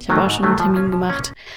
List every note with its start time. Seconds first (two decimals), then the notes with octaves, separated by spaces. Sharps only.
0.10 D#3 F#3 A3 C4
0.27 G#2
0.43 D#3 F#3 A3 C4
0.60 F3
0.76 A#3 C#4 F4
0.92 F3
1.09 A#3 C#4 F4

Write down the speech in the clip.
Ich habe auch schon einen Termin gemacht,